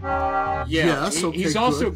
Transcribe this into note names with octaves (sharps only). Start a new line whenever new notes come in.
D#3 C#4 G4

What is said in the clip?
Yeah, yes, okay, he's also good.